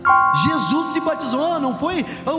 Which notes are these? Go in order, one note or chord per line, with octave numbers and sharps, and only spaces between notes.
G5 C6 C#6 F6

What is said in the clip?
Jesus se batizou, não foi?